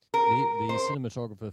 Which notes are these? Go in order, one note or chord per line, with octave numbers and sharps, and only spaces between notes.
A#4
C5